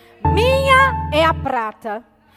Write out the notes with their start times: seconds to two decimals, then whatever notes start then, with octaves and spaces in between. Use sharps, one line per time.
0.25 E2 D3 A5
0.52 A5
0.80 A5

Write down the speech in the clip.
Minha é a prata,